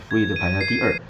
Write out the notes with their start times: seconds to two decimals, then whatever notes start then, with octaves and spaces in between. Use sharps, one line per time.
0.11 G#6
0.36 D#7
0.61 C7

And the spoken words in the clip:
Free 的排在第二。